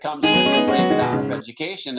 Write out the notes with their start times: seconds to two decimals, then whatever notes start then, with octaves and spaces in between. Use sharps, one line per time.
0.23 D#3 G#3 G#4
0.34 F#3 B3
0.45 G#3 C#4
0.56 B3 D#4
0.67 G#3 C#4 F#4
0.79 F#3 B3
0.90 D#3 G#3
1.02 B2
1.13 G#2 C#3